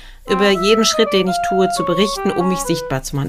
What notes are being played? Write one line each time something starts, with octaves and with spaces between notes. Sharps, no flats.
C4
E5
D#5
D5
F5
C#5
G4
C#4
B4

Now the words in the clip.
über jeden Schritt, den ich tue, zu berichten, um mich sichtbar zu machen.